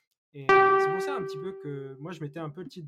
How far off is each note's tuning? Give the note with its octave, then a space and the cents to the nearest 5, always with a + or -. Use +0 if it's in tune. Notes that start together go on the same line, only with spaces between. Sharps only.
G4 -20